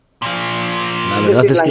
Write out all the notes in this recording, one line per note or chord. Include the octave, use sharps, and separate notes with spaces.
A#2 F3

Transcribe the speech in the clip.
La verdad es, que...